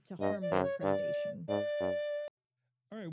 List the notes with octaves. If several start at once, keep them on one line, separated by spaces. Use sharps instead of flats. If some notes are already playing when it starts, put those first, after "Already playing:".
G2 D#5
D5
F#2 C5
C#5
C#5
G2 D5
G#2 D5
F#2